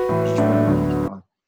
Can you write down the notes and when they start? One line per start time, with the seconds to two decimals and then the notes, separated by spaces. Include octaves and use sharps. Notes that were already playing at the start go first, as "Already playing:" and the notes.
Already playing: F#4 B4
0.09 A2 E3
0.38 A2 F#3 A3 D4
0.53 A3 D4
0.67 D2 D3 F#3 B3